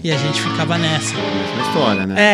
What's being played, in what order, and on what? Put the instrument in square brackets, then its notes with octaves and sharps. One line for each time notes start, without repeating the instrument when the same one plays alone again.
[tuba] A2 [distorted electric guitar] F#3 [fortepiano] C#4 F4
[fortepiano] F#2 D6
[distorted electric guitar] B2 D#5
[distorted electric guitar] E3 C4 [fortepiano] G3 G#3 D4
[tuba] G#1 [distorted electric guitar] B4 C5 [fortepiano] A5 D6